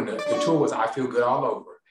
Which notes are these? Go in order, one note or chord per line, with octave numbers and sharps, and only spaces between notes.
D5
D4
F#4